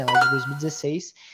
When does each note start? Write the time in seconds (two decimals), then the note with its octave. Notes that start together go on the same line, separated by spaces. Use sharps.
0.08 B5
0.15 F#5
0.21 F6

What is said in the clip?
ela é de 2016,